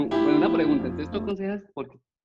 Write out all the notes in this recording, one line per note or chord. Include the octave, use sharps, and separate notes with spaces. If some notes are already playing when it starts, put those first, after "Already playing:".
Already playing: A2 F3 A#3
A2 E4 G4
F3 A#3
F2
A3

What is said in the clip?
bueno, una pregunta, entonces tú aconsejas, porque